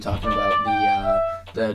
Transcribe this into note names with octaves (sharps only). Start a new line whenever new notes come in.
D5
G5
E5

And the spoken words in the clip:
talking about the uh, the